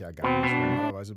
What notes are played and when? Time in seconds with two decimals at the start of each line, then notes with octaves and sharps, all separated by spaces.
0.23 B2 C4
0.43 B2
0.52 D4
0.62 C2